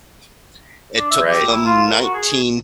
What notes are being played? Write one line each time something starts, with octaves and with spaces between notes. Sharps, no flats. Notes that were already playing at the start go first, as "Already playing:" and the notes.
D4
E5
G4
E4
F4
A#4
F#4
G#4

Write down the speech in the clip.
It took right. them 19,